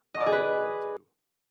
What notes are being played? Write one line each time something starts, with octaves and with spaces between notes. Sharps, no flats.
D#5
D5
G#4
B4